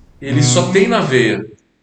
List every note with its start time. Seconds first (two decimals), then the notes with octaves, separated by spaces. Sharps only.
0.30 B2
0.67 F#3